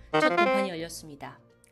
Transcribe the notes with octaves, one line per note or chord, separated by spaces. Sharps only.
D#3
D#4
F3
F4
C4